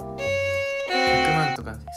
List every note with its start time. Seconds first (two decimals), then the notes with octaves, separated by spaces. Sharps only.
0.18 C#5
0.88 C4 F#4